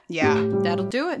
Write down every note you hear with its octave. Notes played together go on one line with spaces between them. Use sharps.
A2 G4
G3